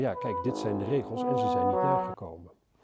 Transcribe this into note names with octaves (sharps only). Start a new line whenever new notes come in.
B4
G#1
B3
F#3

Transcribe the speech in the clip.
ja, kijk, dit zijn de regels en ze zijn niet nagekomen.